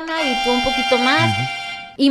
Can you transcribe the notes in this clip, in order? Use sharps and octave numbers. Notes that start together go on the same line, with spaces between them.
F5 G5